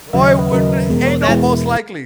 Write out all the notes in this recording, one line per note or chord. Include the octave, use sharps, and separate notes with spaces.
D#2 C#3 F#3 E5
D#5
B4
D#2 C#3 F#3 A#4
E2 B2 G#3 B3
E2 B2 G#3 B3 E4